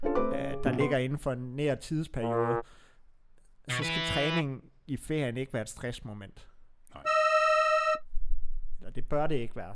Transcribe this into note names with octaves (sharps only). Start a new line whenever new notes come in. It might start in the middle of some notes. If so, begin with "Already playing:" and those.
C#4 D4 F4 A4
A3 C4 B4 D6
C#3
G#4
A#1 B2
B3 C6 C7
A#2
B2
E4 B4
D#5 E6